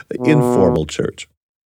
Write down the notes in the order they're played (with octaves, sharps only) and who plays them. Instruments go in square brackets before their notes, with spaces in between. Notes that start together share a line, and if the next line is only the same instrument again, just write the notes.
[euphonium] B2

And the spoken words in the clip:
informal church.